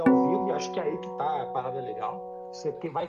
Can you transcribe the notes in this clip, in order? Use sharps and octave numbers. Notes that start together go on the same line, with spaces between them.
F#3 C4 B4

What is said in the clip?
ao vivo, e acho que é aí que tá a parada legal. Você vai